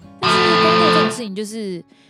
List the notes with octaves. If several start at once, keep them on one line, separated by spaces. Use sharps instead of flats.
F3 A3